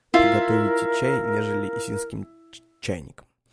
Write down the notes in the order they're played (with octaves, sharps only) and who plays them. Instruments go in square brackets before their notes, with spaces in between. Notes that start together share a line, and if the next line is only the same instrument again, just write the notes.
[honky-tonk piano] E4 [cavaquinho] F4 [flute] A#4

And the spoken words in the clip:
приготовите чай, нежели исинским чайником.